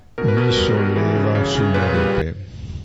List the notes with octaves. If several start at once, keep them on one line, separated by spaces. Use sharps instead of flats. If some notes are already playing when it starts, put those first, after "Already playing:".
B2 A#4
B4
B2 A#4
G3
B2
E3
C#3
C#3
C#3
A#2 B4
G3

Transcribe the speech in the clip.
mi solleva sulla rupe.